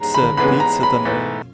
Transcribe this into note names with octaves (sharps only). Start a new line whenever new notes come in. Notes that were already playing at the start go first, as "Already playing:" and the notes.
Already playing: G#2 E3 G#3 B3 A#5
B5
G#2 E3 G#3 B3 B5
A#5
B5
G#2 E3 A3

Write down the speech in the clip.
Pizza, pizza também.